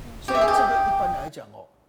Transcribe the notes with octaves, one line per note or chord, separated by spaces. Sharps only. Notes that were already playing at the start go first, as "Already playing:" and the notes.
G4
E5
G#4
G4